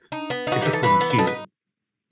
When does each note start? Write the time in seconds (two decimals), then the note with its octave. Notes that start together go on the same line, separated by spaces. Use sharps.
0.12 D#4
0.30 B3
0.47 D#4 F#4
0.62 E3 G4
0.73 A4
0.83 E3 B4
1.01 B3
1.10 B4
1.18 D#4 A4
1.27 B4